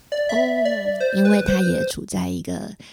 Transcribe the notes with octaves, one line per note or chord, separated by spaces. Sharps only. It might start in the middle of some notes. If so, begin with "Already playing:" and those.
D5
E5
D5
C5
B4
C5